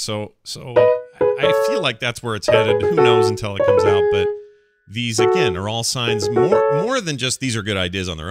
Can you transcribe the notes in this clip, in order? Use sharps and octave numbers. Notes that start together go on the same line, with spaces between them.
B4 D#5
G#4 B4
A4 C#5
D#5
A4 C#5
G#4 B4
G#4
F#4 A4
C#5
B4
A4
G#4
F#4 A4
G#4
G#4
F#4 A4
A4 C#5